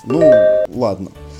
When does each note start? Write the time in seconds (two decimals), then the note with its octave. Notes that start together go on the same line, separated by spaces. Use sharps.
0.10 G4
0.21 D#5
0.32 C5